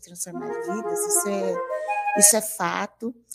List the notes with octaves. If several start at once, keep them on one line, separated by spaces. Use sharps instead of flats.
F4
G#4
A#4
F4
G#4
G#4
F4
A#4
C5
D#5
G#5
G#5
D#5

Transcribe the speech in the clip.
transformar vidas, isso é, isso é fato,